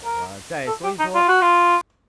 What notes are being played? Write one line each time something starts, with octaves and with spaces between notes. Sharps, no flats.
A#4
A4
G4
D#4
F4
F#4
F4